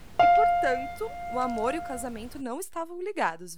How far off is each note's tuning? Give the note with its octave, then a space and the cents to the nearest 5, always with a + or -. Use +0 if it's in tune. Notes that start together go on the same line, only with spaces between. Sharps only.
F5 +0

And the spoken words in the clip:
E, portanto, o amor e o casamento não estavam ligados.